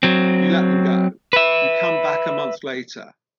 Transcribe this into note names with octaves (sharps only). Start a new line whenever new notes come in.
F#3 C4
B4 E5